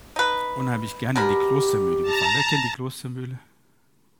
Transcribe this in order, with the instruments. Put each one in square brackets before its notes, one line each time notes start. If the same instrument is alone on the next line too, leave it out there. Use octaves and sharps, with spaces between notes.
[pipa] D#4 B4
[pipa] B2 A#4 B5 [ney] G4
[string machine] A5 A#5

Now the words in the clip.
unheimlich gerne in die Klostermühle gefahren. Wer kennt die Klostermühle?